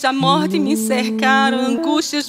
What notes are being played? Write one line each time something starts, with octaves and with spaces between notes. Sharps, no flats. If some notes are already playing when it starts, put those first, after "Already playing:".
E3
F3
F#3
G3
A3
A#3
B3
A#3
E4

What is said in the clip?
da morte me cercaram, angústias